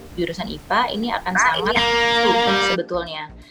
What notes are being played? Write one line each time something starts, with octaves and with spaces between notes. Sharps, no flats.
A#3
G3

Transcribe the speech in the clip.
jurusan IPA, ini akan nah, sangat itu sebetulnya